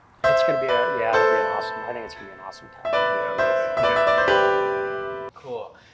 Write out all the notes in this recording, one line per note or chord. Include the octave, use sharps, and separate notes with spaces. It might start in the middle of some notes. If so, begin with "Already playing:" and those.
C5 E5
B4 D5
A4 C5
E5
B4 D5
C5 E5
E5
B4 D5
E5
D5
C5
G4 B4